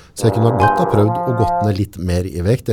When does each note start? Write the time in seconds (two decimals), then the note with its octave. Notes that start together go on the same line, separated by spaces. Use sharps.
0.18 A#1 G2 A#2
0.60 G#5 C6 G6
1.04 F3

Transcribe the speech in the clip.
så jeg kunne ha godt ha prøvd å gått ned litt mer i vekt.